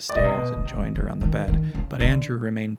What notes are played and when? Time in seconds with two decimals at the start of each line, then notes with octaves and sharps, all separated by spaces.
0.09 D5
0.16 B2 D#5
0.25 C3
0.34 B2
0.56 C#3
0.65 C3
0.74 C#3
0.95 E3
1.21 D#3
1.48 D#3
1.75 C#3
2.00 D3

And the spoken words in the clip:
stairs and joined her on the bed, but Andrew remained